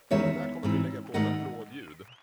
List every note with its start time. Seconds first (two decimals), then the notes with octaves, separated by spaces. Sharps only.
0.11 E2 D#3 G#3 C#4 C#5 E5
0.63 G#2 E3 C4
1.14 G#2 D#3 A3 D#5 F#5